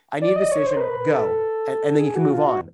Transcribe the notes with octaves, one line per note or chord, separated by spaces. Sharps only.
D5
D#5
C#5
C5
A#4
B4
A4
G#4
F#4
F4
F#4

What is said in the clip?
I need a decision, go and, and then you can move on.